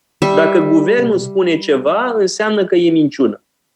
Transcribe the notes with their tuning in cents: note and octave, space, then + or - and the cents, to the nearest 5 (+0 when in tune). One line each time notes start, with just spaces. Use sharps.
G3 +0 E5 +0